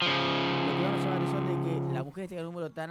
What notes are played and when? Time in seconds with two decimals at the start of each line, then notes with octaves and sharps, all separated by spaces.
0.02 C#3 F3